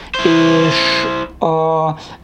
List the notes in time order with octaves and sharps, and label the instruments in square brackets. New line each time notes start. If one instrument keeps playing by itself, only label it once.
[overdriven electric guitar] E4 C5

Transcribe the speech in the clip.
és a,